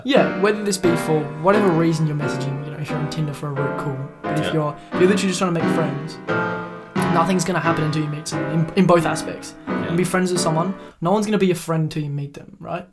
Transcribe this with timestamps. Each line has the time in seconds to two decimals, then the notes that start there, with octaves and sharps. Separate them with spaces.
0.16 D#3 F#3 A#3 D4 F#4
0.84 C2 B2 G3 A#3
1.52 B2 G#3 C#4 F#4 B4
2.20 C3 F3 A#3 D4 F#4
2.88 D#2 D#3 G3 B3
3.56 F#2 D3 F3 A3 C4
4.24 G#2 E3 G#3 C4 F4
4.92 A1 A2 F#3 B3 D4
5.60 C2 C3 D#3 F#3
6.28 B1 A2 F3 A3
6.96 F#2 C#3 F#3
7.63 A1 A2 E3 A3
8.32 G#2 E3 G3 C4
8.99 A1 G#2 D#3
9.67 F2 D3 F#3 B3 E4
10.35 B2 F#3 A3 D4